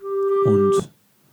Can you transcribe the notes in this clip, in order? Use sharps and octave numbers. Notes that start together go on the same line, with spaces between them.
G4
G4